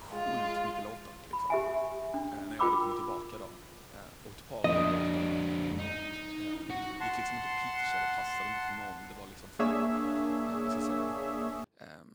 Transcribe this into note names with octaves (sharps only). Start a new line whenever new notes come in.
G#3 F4
B5
G4 E5 G#5
D4
F4 A#4 G5 B5 D6 E6
F2 D4 D#5
D#4
F#4
F#5 A5 C6
A#3 D4 G#4 C#5 E5